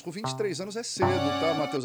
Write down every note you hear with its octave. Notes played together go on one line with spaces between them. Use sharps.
C3
G2 C3 F#3 C#4 D5 F#5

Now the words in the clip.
Com 23 anos é cedo, tá, Matheus?